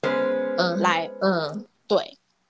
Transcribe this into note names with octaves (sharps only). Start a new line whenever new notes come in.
G#3 B3 C#4 C5